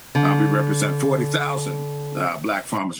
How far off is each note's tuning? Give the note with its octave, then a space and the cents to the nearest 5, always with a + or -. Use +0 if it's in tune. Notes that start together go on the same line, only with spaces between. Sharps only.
D3 -30